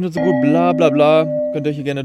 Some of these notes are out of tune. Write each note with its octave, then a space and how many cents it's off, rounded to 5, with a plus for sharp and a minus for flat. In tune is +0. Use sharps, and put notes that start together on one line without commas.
C4 -25 D5 +25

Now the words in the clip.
nur so gut. Bla bla bla. Könnt ihr euch hier gerne